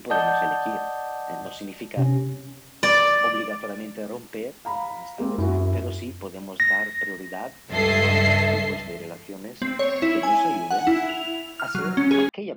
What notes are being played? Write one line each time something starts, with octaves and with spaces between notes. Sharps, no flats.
D5 D#5 F#5 A5 D#6 G6
C3 C#4
D5
F5 A#5 B5
G#3 A#3 C4
F#2 E4 F#4
A#6
C#2 G2 A4 D#5 E5 C7
C4
C#5
E4
G#5
F#5
E4
F7
F6
F#3
C#4
G#4